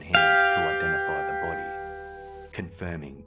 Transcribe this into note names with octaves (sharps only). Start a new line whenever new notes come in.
G4 F5